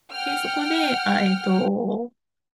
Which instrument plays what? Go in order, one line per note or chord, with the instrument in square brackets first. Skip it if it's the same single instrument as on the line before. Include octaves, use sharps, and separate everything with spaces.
[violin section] F#5 G5 F6